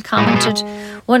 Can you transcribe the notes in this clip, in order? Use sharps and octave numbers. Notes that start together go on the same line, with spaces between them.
A2 G#3
A#2
B2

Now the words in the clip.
commented One